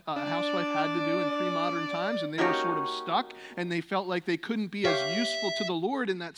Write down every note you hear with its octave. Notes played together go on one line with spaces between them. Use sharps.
D4 D5
A#3 C#4 D#4 F#4 G4 C#5
G4 C#5 E5 F5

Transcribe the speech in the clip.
uh, a housewife had to do in pre modern times, and they were sort of stuck and they felt like they couldn't be as useful to the Lord in that